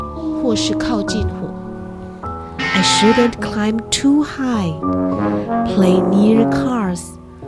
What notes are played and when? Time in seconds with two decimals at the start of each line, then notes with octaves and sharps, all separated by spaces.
0.18 D#4
2.60 C4 A4
4.81 F#2
5.16 G#2
5.46 A#3
5.76 A#1
6.31 C#3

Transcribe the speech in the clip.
或是靠近火。I shouldn't climb too high, play near cars,